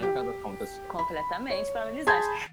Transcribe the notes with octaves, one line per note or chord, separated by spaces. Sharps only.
G4
B5
C#5
G#4 A5 B5 C6 G6 G#6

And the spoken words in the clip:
né, no final das contas. Completamente paralisante.